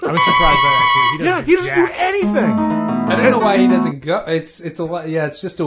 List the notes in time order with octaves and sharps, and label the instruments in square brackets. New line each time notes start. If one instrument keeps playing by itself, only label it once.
[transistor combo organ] B5 C#6
[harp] G#3
A3
D#4
E3
B2
A2
G#3
F#4
B3
A3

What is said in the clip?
I was surprised by that too. He doesn't yeah, do he doesn't do anything. i don't know why he doesn't go it's it's a lot yeah it's just a